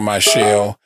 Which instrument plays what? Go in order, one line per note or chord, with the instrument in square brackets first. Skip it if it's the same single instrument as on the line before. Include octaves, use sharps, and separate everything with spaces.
[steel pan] G#4 [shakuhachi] E5
[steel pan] G#4 [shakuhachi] F#5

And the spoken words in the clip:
my shell